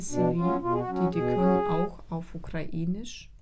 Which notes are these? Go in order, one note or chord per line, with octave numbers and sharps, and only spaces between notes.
B2 D4
F#3 C#4 F4
B2 F4
G#4
F#4
F#3 C#4
B2 G#4
F#3 C#4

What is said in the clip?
CV, die die können auch auf Ukrainisch